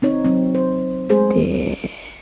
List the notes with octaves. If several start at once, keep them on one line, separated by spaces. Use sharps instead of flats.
C4 D#4 C#5
F#3 C4
C5
G#3 A3 G#4 C5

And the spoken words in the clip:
で